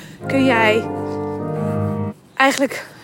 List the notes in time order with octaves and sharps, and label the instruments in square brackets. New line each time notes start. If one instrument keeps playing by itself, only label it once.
[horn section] G#2 F3 C4 F4 [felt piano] D#3
[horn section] G2 D3 G3 A#3 D4
[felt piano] A#2 [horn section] D#3 A#3 D#4
[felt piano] G#2
G2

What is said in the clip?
Kun jij eigenlijk,